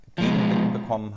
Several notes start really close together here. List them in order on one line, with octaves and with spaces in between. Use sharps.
F3 G#3 B2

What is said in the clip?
Gegenwind bekommen